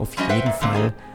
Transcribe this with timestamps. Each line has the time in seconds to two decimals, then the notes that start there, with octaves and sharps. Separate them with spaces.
0.17 F3 G3 C#4 F#4 D#5
0.29 B4 C5 E5 F#5 G5
0.46 A#2
0.61 D3 A3 A#3 C4
0.74 A3 A#3 G#4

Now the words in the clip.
auf jeden Fall